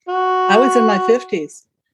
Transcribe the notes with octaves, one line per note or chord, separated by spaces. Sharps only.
F#4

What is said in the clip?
I was in my 50s.